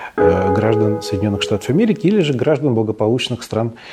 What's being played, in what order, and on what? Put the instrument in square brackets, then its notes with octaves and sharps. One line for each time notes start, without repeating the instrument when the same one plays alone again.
[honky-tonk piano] G#4 B4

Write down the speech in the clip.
э, граждан Соединенных Штатов Америки или же граждан благополучных стран